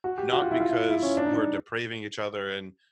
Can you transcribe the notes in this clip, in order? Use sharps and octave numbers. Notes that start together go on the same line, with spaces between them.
F#4
G4
F#4
F4
E4
F4
E4
E4
C#4
D4
D#4
D4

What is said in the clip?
not because we're depraving each other and